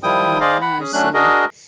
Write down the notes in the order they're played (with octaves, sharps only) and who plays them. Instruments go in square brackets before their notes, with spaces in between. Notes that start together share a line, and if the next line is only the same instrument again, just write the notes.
[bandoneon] D#3 F3 G3 E4 G5 D#6
G#4 C5 D5 D#5 F5
F#5 B5
C#4 G#4
F#3 A3 C#4 D4 F#6
D4 F#4 G#4 A#4 D#5